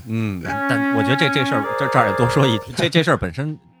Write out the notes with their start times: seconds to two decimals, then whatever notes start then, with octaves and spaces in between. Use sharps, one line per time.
0.46 C#4
1.64 G#4 A#4 C5 D5 G#5 A#5